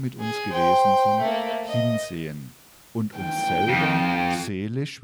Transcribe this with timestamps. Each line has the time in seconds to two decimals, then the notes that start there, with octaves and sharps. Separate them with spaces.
0.20 G#4
0.51 C5 G5
1.19 A3 A#3
1.68 D#5
3.18 G5
3.68 F2